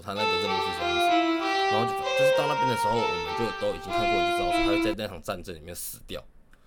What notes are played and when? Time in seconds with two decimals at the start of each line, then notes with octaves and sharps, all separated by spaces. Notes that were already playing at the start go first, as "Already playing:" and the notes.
0.16 A4
0.48 G4
0.79 F4
1.10 E4
1.41 G4
2.03 C5
2.34 A#4
2.96 A4
3.27 G4
3.89 F4
4.51 E4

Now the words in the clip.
他那个任务是这样子。然后就就是到那边的时候，我们就都已经看过，你就知道说他会在那场战争里面死掉。